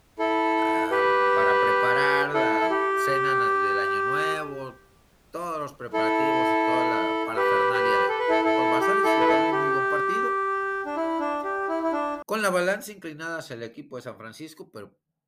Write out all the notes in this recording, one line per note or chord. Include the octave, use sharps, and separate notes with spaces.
E4 A4
G4 B4
E4 A4
E4
G4
E4 A4
G4 B4
G4 B4
A4
B4
E4 A4
E4 A4
G4
E4 A4
B4
E4 A4
G4
D4
E4
D4
G4
E4
E4
D4